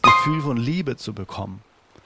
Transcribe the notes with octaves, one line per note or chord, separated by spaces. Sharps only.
C6 D#6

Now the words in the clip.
Gefühl von Liebe zu bekommen.